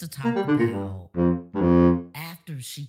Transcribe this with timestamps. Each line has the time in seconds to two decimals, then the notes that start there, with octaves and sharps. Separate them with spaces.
0.24 A#3
0.35 G3
0.48 D3
0.59 A#2
0.70 G2
1.16 F2
1.54 G2
1.61 F2